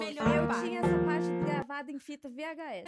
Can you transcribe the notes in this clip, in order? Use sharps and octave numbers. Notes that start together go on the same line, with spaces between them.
A3
D#2 D#3 G3 A#3
D#2 D#3 F3 G3
D#3 G3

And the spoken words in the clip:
Melhor eu parte. tinha essa parte gravada em fita VHS.